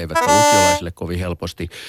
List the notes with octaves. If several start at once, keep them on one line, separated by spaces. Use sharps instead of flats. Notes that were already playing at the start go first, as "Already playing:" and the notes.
E4
B3
D4